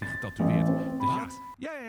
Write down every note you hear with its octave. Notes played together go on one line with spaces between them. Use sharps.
A6
A1
C4
B5